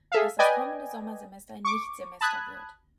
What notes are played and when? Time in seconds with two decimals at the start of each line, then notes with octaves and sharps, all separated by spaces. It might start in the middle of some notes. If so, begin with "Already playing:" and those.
0.12 G#4 A4 E5 F5
0.39 B4 D5 D#5 G5 G#5
1.65 C#6 D6
2.21 A5 B5 D#6 F#6 G#6